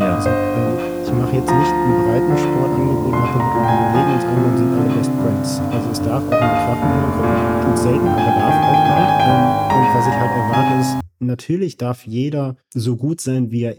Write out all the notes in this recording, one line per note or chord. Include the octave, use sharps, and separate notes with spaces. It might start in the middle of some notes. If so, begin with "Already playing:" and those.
Already playing: G1 D#5
G1 C5
F3
D2
F3 A#5
F3
D3
F1
C2 C6
A#5
A#2
G5
G#5
F3 G#5
C3
D3
G2
G1
G1
D#5
D#2 F5
F1
A#2
F3
G1 G5
G#5
G5
G#5
D#3 G5
G#5
G5
G#1 G#5
G5
G#5
G5
G#1
G#2 A#5
G#5
G#1 A#5
C3 G#5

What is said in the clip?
Ja. Also ähm, ich mache jetzt nicht ein breiten Sportangebot nach dem Motto, wir bewegen uns einmal und sind alle Best Friends. Also es darf auch mal krachen in der Gruppe, tut selten, aber darf auch mal. Ähm, und was ich halt erwarte ist, natürlich darf jeder so gut sein, wie er